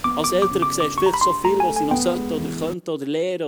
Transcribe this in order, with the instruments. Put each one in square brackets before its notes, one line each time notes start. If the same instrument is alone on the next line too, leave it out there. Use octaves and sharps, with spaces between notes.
[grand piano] B3 [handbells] D6
[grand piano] F#3 [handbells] D6
[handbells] D6
[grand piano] C#3
[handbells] D6
[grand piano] D4
[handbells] D6
[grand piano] G4 [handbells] C#6
[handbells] A#5
B5
[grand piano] D4 [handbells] C6
[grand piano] A3 [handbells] A#5
[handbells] G#5
[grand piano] A3
[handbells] G#5
[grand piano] B3 [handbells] G5
[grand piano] G#3
E3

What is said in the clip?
Als Eltern siehst du vielleicht so viel, was sie noch sollten oder könnten oder lernen